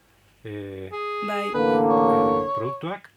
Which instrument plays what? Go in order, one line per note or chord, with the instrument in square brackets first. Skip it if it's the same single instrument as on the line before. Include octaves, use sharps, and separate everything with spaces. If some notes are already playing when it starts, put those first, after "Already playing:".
[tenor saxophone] G#4
[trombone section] A1 D3 A#3 [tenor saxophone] B4
[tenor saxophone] C#5